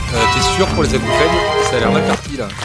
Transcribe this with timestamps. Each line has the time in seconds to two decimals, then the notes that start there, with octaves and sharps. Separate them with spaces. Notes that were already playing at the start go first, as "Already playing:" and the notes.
0.16 G4 F#5 B5 C#6 E6
0.63 G#1 D2
1.05 F4 G#4 D#5 E5 B5 C6
1.46 G#4 A#4 G5 C6
1.79 E2 G3 G#4 A#4 F5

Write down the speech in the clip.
Euh, T'es sûr pour les acouphènes Ça a l'air mal parti là.